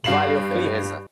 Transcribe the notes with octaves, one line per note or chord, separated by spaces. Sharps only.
G2 F5 C7 E7 F#7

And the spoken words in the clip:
Valeu, Felipe. Beleza.